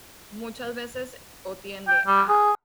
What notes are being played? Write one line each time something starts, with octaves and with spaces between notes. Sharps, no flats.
G5
G3
G#4